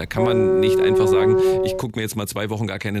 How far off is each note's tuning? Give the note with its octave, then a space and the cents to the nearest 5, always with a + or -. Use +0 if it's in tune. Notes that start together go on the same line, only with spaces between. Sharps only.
F#3 +25